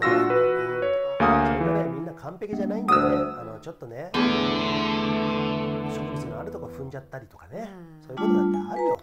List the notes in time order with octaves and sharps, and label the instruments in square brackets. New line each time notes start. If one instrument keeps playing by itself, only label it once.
[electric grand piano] A#2 D4 F4 F#4 E6 A#6
F#4 B4
C#5
D2 A#3 G#4 F5 G#5 D#6
E3
[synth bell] G3 A3 A#3
[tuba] D2 [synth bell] C5 F#5 [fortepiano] D#6 E6
[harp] E2 G#4 [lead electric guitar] D3 [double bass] A3
[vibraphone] G3 A3 D4 F4
G#5
B4 A#5